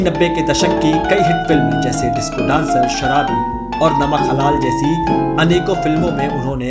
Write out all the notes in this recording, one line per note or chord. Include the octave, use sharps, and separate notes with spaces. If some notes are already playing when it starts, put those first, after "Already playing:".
Already playing: A2 E3 G3 A#3 D4
A5
A2 F#3 A3 D4 A#5
A5
G#5
A5
G#5
F#5
F5
F#5
F5
D#3 G#3 C#4 E4 F#5
F#5
F5
E5
E5
F#3 A3 C#4 E4 D#5
E5
F5
G#5
G5
F#5
G5
A#2 F#3 B3 A#5
A5
A#5
A5
C#3 E3 G3 C4 G#5
A#5
A#5
A5
C#3 F#3 A3 C4 E4 G#5
F#5
F5
A#2 F3 G#3 C4 E5
F5
G#5
A5